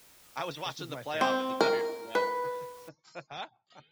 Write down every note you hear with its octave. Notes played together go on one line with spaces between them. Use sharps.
C4
A#4
B4